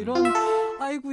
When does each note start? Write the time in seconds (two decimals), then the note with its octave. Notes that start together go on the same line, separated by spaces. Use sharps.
0.15 F4
0.25 E5
0.35 A4